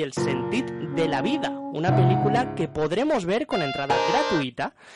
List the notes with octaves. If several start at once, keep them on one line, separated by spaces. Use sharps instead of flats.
F#1 A#2
C#4
C#2 G#2 C3 E5 F#5
C#3
F5
D4 A#4 C5 D#5 G#5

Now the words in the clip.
el sentit de la vida, una película que podremos ver con entrada gratuita